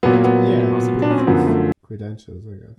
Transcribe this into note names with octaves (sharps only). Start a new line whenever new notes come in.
A#2 F#3 B3
A#3
B3
D4
C#4
C4
F#2 D3 F3 B3
A3